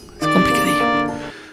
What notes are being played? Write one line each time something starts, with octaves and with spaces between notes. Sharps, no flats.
D#3 D5
C3
A#3
D3 D5
A#3
D3
D4